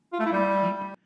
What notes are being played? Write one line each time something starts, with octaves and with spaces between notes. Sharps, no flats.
F4
A3
E4
G3